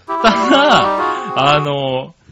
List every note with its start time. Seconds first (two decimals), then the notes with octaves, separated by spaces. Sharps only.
0.08 E4 G4
0.19 G4
0.24 G3
0.31 G4
0.38 G3 F#4
0.53 G3 G4
0.68 G3 F#4
0.83 D#4 G4
0.98 F4 F#4 G#4
1.14 C4
1.28 C4
1.44 F4